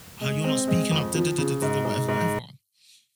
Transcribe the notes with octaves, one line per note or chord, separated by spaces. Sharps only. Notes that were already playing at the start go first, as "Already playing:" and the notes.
G#3
C4
G#3
F2
F3
C#3
G#2
G#2
G#2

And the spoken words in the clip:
uh, you're not speaking up, da da da da da, whatever, whatever.